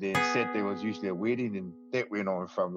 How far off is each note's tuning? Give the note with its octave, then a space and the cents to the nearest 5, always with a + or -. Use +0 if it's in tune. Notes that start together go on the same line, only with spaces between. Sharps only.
B3 +0 G#4 +0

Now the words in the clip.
then Saturday was usually a wedding, and that went on from